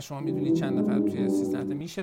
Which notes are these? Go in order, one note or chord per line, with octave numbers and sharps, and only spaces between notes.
E3
G2 G3
E2 E3
G2 G3
G#3
G2 G3
G#2 G#3
G2 G3
G2 G3
G2 G3